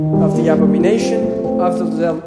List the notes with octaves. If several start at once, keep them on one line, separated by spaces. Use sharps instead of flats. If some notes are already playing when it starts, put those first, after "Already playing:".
Already playing: D#3
G3
A#3
G3
F4
C4
A3
C4